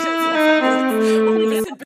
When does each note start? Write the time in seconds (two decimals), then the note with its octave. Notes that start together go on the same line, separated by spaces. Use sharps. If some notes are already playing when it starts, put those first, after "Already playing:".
Already playing: E4
0.35 D#4
0.63 C4
0.90 A3